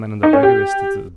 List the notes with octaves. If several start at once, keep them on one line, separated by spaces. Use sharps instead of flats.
D#4
C#4
G4